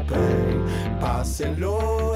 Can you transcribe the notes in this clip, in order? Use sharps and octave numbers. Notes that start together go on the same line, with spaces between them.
G2 D3 F3